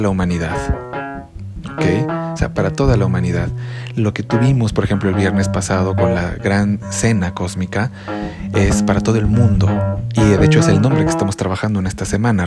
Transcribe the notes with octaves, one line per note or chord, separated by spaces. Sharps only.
C#3
C#3
B2
C#3
B2
C#3
E2
G2
D#3
C#3
D#3
E3
E3
D#3
A#2
B2
C#3
D#3
D#3
C#3
G2
G#2
G2
E2
G#2
G2
A#2
B2
B2
A#2
A#2
G2
G#2
E2
G2
G#2
G2
G#2
E2
G2
G2
G#2
G2
A#2
C#3
D#3
E3
D#3
C#3
D#3
E3
G#3
G#3